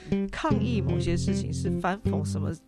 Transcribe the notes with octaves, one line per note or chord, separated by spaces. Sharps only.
G3
F2 C3 G#3
F3
G3
F3
G2 G3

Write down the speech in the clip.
抗议某些事情，是反讽什么